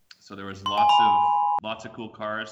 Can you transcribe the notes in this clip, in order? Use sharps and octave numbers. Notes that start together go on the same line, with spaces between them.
C6
G#5
B5